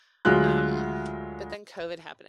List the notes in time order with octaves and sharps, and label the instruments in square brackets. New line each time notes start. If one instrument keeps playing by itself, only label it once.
[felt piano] D2 F#3 G#3 F4 F#6